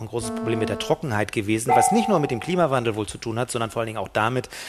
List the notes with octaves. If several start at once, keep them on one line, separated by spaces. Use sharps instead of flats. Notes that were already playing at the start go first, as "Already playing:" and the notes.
A3 A#3
A#4 F#5 G5 A5